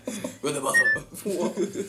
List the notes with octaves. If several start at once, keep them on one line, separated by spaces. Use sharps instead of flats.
A#6
A6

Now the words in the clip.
¿Qué te pasa?